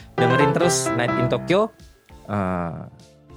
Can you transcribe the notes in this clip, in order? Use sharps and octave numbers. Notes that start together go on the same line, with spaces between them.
E3 G4
C5
A4
C3 G4
E4
C2 E4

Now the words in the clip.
dengerin terus Night in Tokyo. Uh,